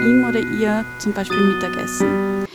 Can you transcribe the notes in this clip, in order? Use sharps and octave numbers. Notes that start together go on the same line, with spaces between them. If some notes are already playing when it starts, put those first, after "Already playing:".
Already playing: B2 F#6 C7 D#7
F#3 D#6 A6 D#7 G7
G3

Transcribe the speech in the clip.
ihm oder ihr zum Beispiel Mittagessen.